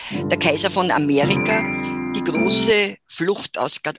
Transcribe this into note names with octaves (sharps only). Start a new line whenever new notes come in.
G1 G2 D3 F3
F2 D3 G3 C4
D7
C7
D7
C2 C3 A3 D7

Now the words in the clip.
Der Kaiser von Amerika, die große Flucht aus